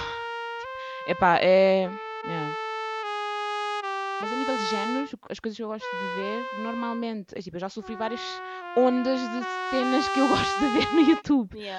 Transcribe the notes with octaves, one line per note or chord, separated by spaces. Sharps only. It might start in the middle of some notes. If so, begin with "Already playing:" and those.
Already playing: A#4
C5
A4
A4
G#4
G4
A4
B4
C5
F#4
F4
F#4
G4
G#4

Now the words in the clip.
tipo, epá, é. yeah. Mas a nível de géneros, as coisas que eu gosto de ver, normalmente, é tipo, eu já sofri várias ondas de cenas que eu gosto de ver no YouTube.